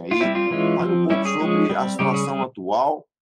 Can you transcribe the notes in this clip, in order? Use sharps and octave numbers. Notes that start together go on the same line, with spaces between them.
F4
G3 C4 E4
F4
E3 G#3 C#4
F3 C4
G3 C#4 E4
G#4
F3 G#3 C#4
G3 C4
C#3 G3 C#4 G4
G#4
G3